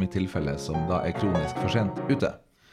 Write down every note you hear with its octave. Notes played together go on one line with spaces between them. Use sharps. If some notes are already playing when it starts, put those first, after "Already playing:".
Already playing: F3
C#3 F3 G#3
B2 F#3 A3 G5
F#5
B2 F#3 A3 F5
D#5
C#5
F#5
C3 D#3 F#3 F#5
C3 D#3 F#3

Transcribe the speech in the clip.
mitt tilfelle, som da er kronisk for sent ute.